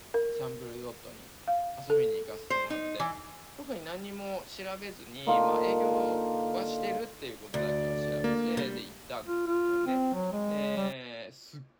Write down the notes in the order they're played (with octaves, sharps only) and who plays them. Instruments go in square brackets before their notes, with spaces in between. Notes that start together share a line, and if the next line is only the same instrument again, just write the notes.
[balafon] A#4
F5
A4
[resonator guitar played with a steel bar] C5
D#4
E3
[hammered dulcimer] D3 A#3 D#4 F4
[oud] D2 [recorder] D5
[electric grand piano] A#3
[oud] G3
[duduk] F4
F4
C4
F#3
G#3
G3